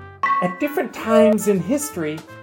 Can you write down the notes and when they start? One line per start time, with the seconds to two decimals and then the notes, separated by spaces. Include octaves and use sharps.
0.23 C#6 B6
1.10 D#5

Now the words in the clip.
at different times in history,